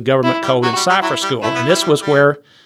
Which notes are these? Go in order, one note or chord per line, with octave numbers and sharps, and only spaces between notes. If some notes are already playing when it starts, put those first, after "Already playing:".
E4
G3
F#3 F#4
G3
G3
F#3 E4
G3
A3 E4
B3
G3
G3
G3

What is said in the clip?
Government Code and Cipher School, and this was where